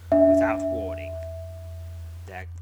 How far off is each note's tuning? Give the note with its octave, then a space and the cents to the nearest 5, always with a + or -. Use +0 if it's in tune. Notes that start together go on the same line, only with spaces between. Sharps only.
D4 -25 E5 -10